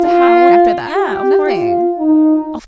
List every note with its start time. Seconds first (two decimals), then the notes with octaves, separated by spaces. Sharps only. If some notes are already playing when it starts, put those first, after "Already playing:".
Already playing: F4
0.95 G4
1.46 F4
1.98 D#4